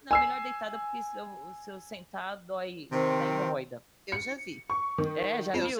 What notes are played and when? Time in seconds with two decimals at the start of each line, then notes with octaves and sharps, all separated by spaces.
0.11 G#5 E6 C7
2.92 C3 D#3 C4
4.12 C#7
4.70 C#6
4.98 D#3
5.53 F2